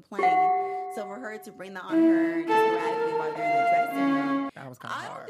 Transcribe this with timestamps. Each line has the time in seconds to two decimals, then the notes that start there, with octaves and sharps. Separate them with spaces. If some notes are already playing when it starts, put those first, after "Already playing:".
0.19 G4 F#5
1.90 E4
2.48 A4
2.83 A#4
3.39 F5
3.93 C#4